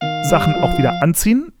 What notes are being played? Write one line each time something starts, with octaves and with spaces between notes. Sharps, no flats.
D#3 F5
G3
F3
F3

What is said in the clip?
Sachen auch wieder anziehen.